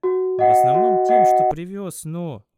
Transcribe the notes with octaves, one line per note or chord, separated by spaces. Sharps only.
F#4
D#5 F#5
F#4
D#5 F#5